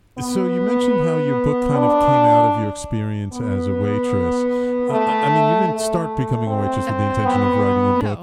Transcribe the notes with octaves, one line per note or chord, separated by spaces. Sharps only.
B3
D4
B3
A3
A3
C4
B3